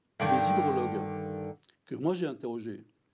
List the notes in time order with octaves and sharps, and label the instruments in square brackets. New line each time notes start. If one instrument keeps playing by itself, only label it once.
[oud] G2 D3 D#3